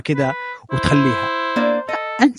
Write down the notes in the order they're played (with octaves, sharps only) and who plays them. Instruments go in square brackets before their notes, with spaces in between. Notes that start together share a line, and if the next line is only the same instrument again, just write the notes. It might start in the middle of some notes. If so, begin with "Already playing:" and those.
[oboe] B4
[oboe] E4 [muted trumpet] C5
[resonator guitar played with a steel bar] A#3 D4 D5
[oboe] A4 [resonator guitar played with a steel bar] D#5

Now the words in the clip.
كذا وتخليها. أنت